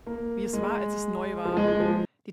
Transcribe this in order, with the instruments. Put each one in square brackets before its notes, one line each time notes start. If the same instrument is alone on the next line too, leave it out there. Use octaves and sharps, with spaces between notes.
[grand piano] A#3
G#3
F3
G#3
G#3
F3